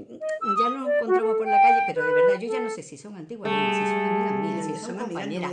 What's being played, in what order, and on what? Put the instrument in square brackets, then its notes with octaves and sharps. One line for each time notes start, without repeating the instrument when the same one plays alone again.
[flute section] D#5
E6
D#6
D5
F#4
A4
G5
B4
A4
[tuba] G3 [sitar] A3 [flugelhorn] G#4